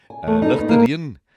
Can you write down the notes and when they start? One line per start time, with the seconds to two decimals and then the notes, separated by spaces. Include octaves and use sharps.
0.10 G#5
0.27 A3
0.42 D#4
0.55 B3
0.69 A#3